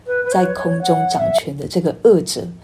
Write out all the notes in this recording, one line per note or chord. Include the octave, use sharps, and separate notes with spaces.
B4
B4
C#5
C#5
F#5
E5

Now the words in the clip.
在空中掌权的这个恶者，